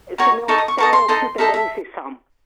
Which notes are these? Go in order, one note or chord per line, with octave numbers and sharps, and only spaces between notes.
D#4 F#4 C#5
D#4 A4 D#5 C#6
D#6
C#6
D#4 A4 D#5 C#6
C6
D#4 A4 D#5 C6
D#4 A4 D#5 E5
E5